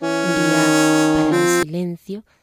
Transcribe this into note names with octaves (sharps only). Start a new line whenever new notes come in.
E3 C#4
E3
D#3
F3 C4